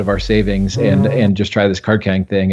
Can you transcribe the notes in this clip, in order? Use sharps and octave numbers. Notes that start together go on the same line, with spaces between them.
F#1
A2 C#3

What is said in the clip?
of our savings and and just try this card counting thing?